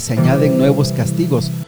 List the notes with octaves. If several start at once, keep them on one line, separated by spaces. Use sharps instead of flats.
C3 E3 G3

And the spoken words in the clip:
se añaden nuevos castigos,